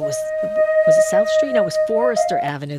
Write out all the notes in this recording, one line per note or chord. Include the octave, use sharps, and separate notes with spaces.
D#5
D#5
F5